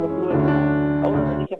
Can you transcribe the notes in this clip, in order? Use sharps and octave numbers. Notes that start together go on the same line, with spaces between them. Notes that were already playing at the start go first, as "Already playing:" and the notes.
Already playing: F#2 E3 G#3 E4 G#4
C#4
D2 D3 F#3 D4
C#4
D4
D2 C#3 F#3